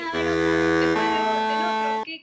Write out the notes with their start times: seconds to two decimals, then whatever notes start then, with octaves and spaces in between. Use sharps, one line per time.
0.13 E2
0.96 A3